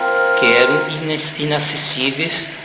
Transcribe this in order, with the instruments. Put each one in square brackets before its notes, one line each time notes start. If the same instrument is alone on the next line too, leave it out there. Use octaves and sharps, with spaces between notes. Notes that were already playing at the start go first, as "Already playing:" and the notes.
Already playing: [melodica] C4 F4 A#4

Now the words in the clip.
que eram inacessíveis